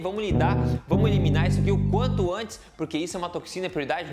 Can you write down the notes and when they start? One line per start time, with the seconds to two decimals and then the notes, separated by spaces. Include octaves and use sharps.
0.31 D#2 B2
0.93 G1 C#3 G3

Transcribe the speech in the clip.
vamos lidar, vamos eliminar isso aqui o quanto antes, porque isso é uma toxina, prioridade